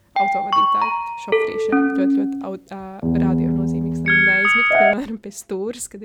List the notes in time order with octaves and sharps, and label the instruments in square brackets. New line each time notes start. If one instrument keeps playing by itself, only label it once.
[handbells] G5
C#6
A#5
A4
C#4
[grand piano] E2
[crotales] F6 G#6 C#7
D#6 C#7
[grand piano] D#5 E5 F#5